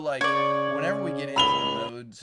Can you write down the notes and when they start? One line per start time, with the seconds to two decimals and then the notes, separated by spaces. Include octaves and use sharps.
0.21 C#3 C#5 D5
1.36 C#2 B5 F7 G7